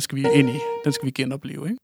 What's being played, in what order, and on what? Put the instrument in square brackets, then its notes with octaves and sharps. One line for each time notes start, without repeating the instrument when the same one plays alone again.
[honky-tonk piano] A#4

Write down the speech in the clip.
skal vi ind i. Den skal vi genopleve, ikke?